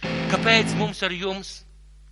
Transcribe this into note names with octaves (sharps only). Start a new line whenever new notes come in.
E3 A3 C4 G4 C5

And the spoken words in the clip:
Kāpēc mums ar jums